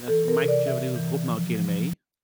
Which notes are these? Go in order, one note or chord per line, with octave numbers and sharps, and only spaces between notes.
E3 A4
A#4
C3
D5
C3 E5
E3
F3
F3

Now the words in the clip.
Dat is van Michaeltje. Wanneer doet Rob nou een keer mee?